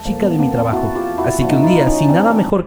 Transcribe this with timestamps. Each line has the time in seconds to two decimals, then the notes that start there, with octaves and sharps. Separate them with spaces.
0.05 A#2 F3 A3 A#3
0.22 B3
0.39 A#3 C4
0.73 E4 F#4
0.95 F4 G4
1.18 E4 F#4
1.41 A#2 F3 A#3 E4 F#4
1.50 D#4
1.56 E4
1.64 D#4 F4
1.86 C#4 D#4
2.09 C4 D4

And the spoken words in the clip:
chica de mi trabajo, así que un día, sin nada mejor